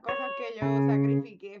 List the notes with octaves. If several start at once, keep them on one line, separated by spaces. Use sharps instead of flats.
C#5
C#3